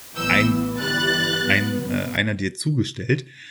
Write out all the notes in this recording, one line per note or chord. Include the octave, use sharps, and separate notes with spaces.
A1 A2 E3 B3 E6 G6
G1 G2 E3 G3 F#6 A6
G2 F#3 B3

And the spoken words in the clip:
ein ein, äh, einer dir zugestellt.